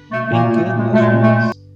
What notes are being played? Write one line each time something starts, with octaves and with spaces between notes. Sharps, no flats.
B2 A3
A#2 A#3
A#2 A3
G#3
A3
A#2 G#3
A3